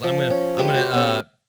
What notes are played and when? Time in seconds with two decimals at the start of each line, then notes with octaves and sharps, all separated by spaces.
0.04 F3
0.30 C#4
0.58 G#3 G4 B4 C5
0.74 F#4 G4
0.93 B3 C#4 A4